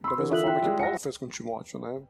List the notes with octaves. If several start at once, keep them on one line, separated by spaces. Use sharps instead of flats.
B5 C6 E6
D3 E3 A#4
F4 A4 E5 F#6 F#7
E4 G5 F#6
G3 G#3
F4 C5 F#5 A#6 C#7